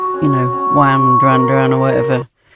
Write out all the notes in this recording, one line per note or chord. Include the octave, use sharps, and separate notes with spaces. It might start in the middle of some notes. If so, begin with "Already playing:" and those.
Already playing: F#4
C#4
C#4
C#4
A#4
A#4